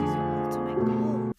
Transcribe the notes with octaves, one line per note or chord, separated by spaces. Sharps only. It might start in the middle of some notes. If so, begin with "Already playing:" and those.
Already playing: F2 D3 A3 G#4
B2 A3